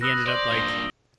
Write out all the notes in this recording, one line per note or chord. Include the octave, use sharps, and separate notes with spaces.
B4 D#6 E6 A#6
C5 D5 D7 F#7
G2 A#2 G7